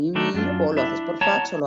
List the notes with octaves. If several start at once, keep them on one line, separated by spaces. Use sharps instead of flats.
D#3 A3 D4 D#4
F#2 D4 F4
D4 E4 E5
C#5 F#5 A5 A#5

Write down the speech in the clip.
email, o lo haces por fax, o lo